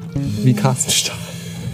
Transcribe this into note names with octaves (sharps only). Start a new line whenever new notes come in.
C#3
G#2
G#3